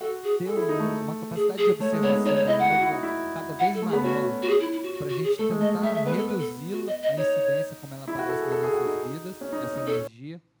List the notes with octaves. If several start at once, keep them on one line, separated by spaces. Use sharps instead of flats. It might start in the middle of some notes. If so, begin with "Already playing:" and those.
F#4 A4
G#4
G#4 A4
E4
D#4
A3
G#4
G#4
A3 C#5
G#3
B3 C#5
D#4
D#4 C#5
C#5
E4 D#5
F#5
F#4
E4
D#4
E4
F#5
A4
A3
G#4
B3
C#4 F#4
F#4
G#4
E4
E4
F#4
F#4
F#4
G#4
A3 A4
G#3
A3 D#5
G#3
A3 E5
E5
B3 B4
A4
B4
A4
F#4
D#5
D#5
D#4 C#5
E4
F#4
A4
G#4
A4
G#4
F#4
D#4
C#4
D#4
C#4
D#4
C#4 A4